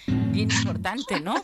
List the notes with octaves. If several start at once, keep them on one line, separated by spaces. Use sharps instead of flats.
F#2 A2 F3 C4